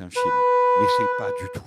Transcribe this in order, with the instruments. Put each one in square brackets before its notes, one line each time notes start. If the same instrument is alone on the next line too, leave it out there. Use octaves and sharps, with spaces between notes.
[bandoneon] B4